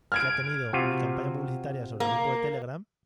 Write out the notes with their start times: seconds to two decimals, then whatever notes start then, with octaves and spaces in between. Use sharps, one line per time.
0.12 F6 G#6 D7
0.73 C3 F4 F#4
2.00 A#3